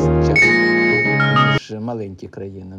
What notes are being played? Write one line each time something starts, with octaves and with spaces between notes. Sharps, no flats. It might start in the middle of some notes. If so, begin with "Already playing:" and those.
Already playing: D#2 D#3 C#4 F4 G#4
C#7
A#2 F3 G#3 D#4 G#4 A#6
C#3 G#3 D#4 G#4
F6
D#6